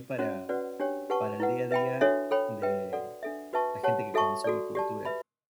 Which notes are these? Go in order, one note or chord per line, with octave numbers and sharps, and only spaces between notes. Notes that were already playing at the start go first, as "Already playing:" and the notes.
C#4 F#4 C#5
C#4 F#4 B4 D5 F#5
D4 G4 C#5 G5
G4 B4 F#5 A5 C#6
E4 B4 F#5
B4 E5 G5 B5
D4 F#4 A4 C#5 E5
A4 C#5 G5 B5
B4 E5 G5
F#4 A4 D5 F#5
D4 A4 E5
F#4 B4 E5 A5 C#6
G4 C#5 F#5 A5
F#4 A4 E5 A5 C#6
F#4 A4 D5
G4 D5 A5
B4 E5 B5